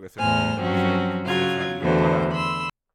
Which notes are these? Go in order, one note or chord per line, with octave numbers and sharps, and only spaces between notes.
E2 A2 C5 G#5 F6
G2 F3 F#3 C4 C#4 F#4
C#3 F#3 F4 G#6
E2 D3 E3 A3 F#4 C5
B5 C6 E6